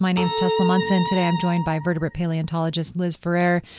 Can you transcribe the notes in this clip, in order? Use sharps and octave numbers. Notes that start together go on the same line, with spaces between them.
A4 A#5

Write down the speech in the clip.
My name's Tesla Munson. Today I'm joined by vertebrate paleontologist Liz Ferrer